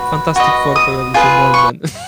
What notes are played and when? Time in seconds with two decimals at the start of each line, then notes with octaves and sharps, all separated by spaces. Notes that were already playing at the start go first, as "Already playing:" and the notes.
Already playing: F#4 B4
0.36 F#4 B4 D#5
0.76 D#6
1.14 F4 G#4 B4
1.54 C#6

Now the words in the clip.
Fantastic Four pojawił się Molmen.